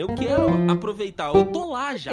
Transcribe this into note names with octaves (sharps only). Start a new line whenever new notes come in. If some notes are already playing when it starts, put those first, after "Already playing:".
A#3
C4
C#4
E4
F3 F4
G3 G4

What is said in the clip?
Eu quero aproveitar. Eu tô lá já.